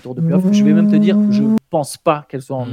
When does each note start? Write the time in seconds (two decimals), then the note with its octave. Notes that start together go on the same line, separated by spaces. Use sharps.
0.17 E3
0.33 F#3
0.43 F#3
0.48 G#3
1.42 A3